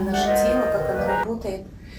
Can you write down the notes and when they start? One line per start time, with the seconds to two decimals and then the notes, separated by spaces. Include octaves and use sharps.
0.11 D2 A3 G4 D5 F#5
0.26 D#4 F4 A#4 C5 D#5
0.76 B2 D3 D#3
0.92 D#3 F3 G3 A#3 B4
1.07 G#4 B4 C5 G#5 A#5